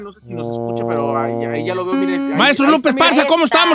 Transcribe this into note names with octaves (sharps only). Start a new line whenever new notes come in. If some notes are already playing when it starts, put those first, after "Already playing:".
A#2
C#4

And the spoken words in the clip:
No sé si nos escucha, pero ahí, ya lo veo. Mire, Maestro Lupe Esparza, ¿cómo estamos?